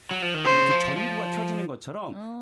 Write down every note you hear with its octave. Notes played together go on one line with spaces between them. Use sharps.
F#3
F3
D#3
C#3 C5
F3
F3